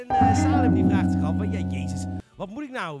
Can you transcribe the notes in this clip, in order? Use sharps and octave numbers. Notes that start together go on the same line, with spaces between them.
G5
F#2 F#5
D#4
C4 F#5
F#3
F#2